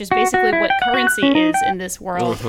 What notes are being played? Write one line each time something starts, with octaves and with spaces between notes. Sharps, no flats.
F#4
F#4
E4
G5
F#5
F#4
F#6
C#4
D#4
G5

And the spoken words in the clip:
is basically what currency is in this world, uh-huh.